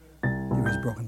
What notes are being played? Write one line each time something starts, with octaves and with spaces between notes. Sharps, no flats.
C2 A6
C2
G6